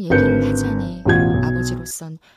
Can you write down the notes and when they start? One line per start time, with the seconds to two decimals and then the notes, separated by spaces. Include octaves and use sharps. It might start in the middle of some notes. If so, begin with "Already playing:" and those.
0.10 G#1 D3 A#4 B4 G6 C#7
1.05 A1 E2 B2 F4 F#4 G#6
1.34 B1